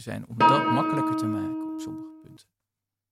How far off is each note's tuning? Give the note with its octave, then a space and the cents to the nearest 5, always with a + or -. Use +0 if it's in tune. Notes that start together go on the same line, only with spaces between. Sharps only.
D#4 +30